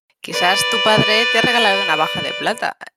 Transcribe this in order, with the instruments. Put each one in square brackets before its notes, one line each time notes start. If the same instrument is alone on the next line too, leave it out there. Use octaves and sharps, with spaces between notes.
[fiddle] B4 D5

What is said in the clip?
Quizás tu padre te ha regalado una baja de plata.